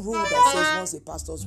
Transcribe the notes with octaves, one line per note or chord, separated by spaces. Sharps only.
E4
D5
B4
C#4
D#4